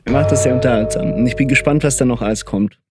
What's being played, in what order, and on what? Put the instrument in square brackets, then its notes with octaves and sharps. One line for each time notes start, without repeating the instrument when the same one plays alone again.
[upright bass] G1 C#3 [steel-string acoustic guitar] F#3 A4 D#5